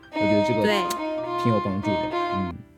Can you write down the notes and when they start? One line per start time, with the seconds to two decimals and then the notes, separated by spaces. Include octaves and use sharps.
0.13 D#4
0.69 F4
0.98 D#4
1.26 F4
1.84 D#4
2.12 F4